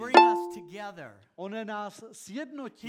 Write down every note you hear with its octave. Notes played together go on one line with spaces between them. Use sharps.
F4 A5